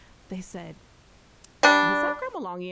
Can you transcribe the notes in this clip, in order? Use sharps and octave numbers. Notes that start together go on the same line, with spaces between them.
G3 D4